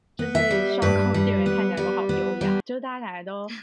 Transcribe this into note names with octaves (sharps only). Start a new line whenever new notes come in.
B3
E5
G3
G2 B4
G3
B3
G3
B3
G3